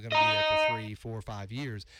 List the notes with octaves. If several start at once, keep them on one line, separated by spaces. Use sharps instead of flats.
D#5 A#5